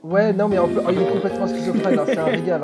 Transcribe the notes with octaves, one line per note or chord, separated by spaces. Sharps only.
F3
A3 B3 F4 G4 D#5
G4 G#4 A#4 C5 C#5 F5
A#3 G#4 C5
D#4 E4 G4 B4 C#5 D#5
B3 G#4 A4 C5